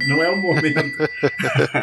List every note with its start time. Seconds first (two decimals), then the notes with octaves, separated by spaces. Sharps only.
0.01 B6